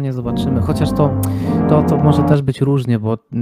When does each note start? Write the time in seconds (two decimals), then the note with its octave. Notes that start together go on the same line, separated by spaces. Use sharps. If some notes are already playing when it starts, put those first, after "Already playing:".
0.22 F1 F#2 A#3
0.66 G1 A3 C4
1.02 G2
1.42 E2 D3 F3 G#3 A#3
2.02 F2 D3 E3 A#3 C#4